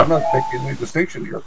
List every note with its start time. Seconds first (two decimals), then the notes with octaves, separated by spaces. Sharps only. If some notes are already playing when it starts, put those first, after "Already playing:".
0.14 F5
0.20 E5
0.25 G#5
0.30 A5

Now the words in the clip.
I'm not making any distinction here.